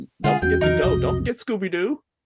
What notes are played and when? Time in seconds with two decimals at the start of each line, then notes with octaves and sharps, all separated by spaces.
0.24 D3 G#3 F4 G#4 F#5
0.42 E2 A#3 C#4 F#4 G5
0.61 E2 D#3 F3 D#4 A#4
0.83 B1 F2 C3 D#5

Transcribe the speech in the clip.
don't forget the go don't forget scooby-doo